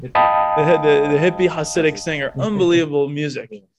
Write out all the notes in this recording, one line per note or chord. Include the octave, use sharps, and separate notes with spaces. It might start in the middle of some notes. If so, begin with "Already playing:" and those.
D#5 F5 G5 A5 B5 D#6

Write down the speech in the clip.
Hippie. the, the, the hippie Hasidic singer. Unbelievable music.